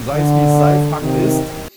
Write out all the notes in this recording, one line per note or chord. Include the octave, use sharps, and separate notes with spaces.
D3
C3 D#3